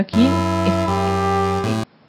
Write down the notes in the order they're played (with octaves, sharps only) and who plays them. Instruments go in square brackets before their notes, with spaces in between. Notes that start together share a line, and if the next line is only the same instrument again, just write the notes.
[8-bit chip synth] F#2 [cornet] E4
[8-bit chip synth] F#2 [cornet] G4
[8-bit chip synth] A2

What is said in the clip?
aquí eh,